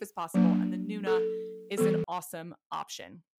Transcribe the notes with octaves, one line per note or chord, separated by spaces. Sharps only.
F#3 A#3 D4
A4
E3 G3 B3 A4